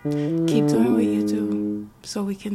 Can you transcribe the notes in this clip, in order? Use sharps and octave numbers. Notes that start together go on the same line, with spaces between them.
D3
E3
D3
A2
B2
A2
G#2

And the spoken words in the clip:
Keep doing what you do so we can